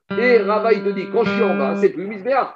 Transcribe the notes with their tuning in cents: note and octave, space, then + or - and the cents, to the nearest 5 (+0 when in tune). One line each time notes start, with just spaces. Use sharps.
G3 +15
G3 +30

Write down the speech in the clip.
Et Rava, il te dit, quand je suis en bas, c'est plus misbéach.